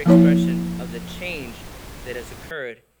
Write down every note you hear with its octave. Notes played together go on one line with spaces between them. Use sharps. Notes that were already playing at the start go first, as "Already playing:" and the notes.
F3 A#3 E4 C#5